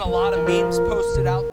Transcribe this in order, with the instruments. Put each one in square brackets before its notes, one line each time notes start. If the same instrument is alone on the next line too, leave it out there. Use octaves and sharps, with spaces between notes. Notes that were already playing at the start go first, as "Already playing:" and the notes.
[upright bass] F3 [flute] A#4
[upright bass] E3
F3
E3
C3